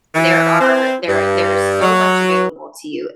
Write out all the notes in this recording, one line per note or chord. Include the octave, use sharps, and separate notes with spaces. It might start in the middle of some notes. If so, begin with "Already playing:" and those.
E3
C4
G2
F#3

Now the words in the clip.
There are there there's so much available to you.